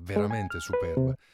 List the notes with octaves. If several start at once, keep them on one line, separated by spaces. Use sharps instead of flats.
G#3
G#5
F6
B4
C3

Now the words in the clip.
veramente superba,